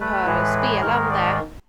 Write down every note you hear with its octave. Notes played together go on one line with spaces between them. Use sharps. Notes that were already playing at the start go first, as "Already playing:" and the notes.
Already playing: A3 B4
A2 E3 G#3
G#2 D#3 G#3 A#4
D5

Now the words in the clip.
har spelande